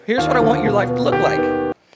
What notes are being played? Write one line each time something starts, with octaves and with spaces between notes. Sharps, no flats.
D#2 F4
D3 F3
B2
B3
D#2 G4
D#3 B3